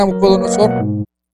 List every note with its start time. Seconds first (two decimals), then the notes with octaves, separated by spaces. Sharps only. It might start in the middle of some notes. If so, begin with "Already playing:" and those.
0.11 F#3 A#4
0.22 B4
0.28 A#3
0.33 C#5
0.45 A#3 D#5
0.54 F#5
0.62 B2
0.71 F#5
0.80 G#2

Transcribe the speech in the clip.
a Bucodonosor